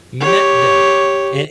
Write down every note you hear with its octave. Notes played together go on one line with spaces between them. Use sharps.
G4 C#5